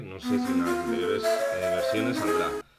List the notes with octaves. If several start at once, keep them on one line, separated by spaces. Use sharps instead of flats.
B3
C4
F4
A#3
A4
E5
C#5
E5
C5
C4
D#4
G#4